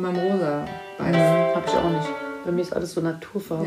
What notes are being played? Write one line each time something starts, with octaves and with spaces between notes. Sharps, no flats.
F#4
G3
E4 G4 C5 E5
D4 A4
C#4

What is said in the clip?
meinem Rosa beißt. Mhm, habe ich auch nicht. Bei mir ist alles so Naturfarben.